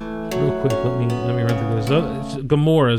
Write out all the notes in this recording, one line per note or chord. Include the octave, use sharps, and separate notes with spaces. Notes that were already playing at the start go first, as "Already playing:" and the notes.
Already playing: E3 A3
F#3
C#4
B3
C#3
A3